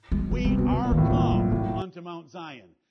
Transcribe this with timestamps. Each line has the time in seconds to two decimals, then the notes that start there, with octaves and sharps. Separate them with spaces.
0.12 G#3
0.31 B2 G#3
0.44 C3 G#3
0.57 B2 D#3
0.71 B2 D3
0.85 A#2
0.91 D#3
0.97 A2
1.10 A#2 E3
1.32 F#3
1.52 A2 F#3